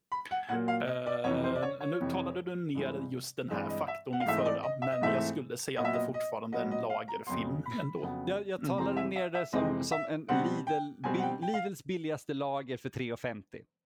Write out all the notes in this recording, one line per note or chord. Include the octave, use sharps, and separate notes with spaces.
B5
F#5
A#2 F#3 A#3 F#5
F5
D#5
D5
F2 C3 E3 C#5
C5
D5
C#5
C#5
F2 C3 E3
G2 E3 G#3 C4
G2 E3 G#3 C4 D5
D#5
E5
F#5
F5
G#2 E3 A3 C4 E5
D#5
D5
D#5
E5
D#5
G#2 E3 A3 C4 E5
A#2 F#3 B3 D#5
E5
D#5
D#5
A#2 F#3 B3 D#5
D#5
F5
A#5
F2 C#3 F#3 B3 C6
B5
F2 C#3 F#3 B3
F2 C3 E3 G#3 C4 A#5
E5
E5
E5
F2 C3 E3 G#3 C4 D#5
E5
B2 G3 C4 F#5
G5
B2 G3 C4 G#5
F#5
G5
G5
F5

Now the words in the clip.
uh, nu talade du ner just den här faktorn i förra, men jag skulle säga att det fortfarande är en lagerfilm ändå. jag, jag mm. talade mm. ner det som, som en Lidl, bil, Lidls billigaste lager för 3,50.